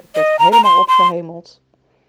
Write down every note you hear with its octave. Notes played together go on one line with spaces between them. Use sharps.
D#5
A#5
A#5
C6
C6